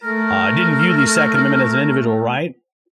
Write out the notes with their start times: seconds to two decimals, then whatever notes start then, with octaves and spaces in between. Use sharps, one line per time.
0.03 A3 A#4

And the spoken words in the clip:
uh, didn't view the Second Amendment as an individual right.